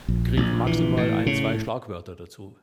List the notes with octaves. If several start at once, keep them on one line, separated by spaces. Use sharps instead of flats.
A#1
A#1
E3
A2
C#3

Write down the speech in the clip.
kriege maximal ein, zwei Schlagwörter dazu.